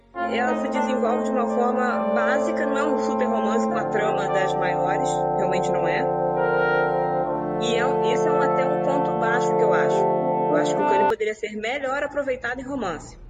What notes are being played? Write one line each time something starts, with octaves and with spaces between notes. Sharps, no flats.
A2 A3 C4 F4
D#4
D4
D#4
D5
D5
D3 F3 C4 F4
G4
D5
A#4
D3 F3 A3
A4
G4
C4
D4
C3 G3 D4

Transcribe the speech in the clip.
ela se desenvolve de uma forma básica, não é um super romance com a trama das maiores, realmente não é. E é, esse é um, até um ponto baixo que eu acho. Eu acho que o Cullen poderia ser melhor aproveitado em romance.